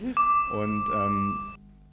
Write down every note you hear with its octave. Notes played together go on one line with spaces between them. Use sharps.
D6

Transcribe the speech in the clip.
Mhm. Und ähm,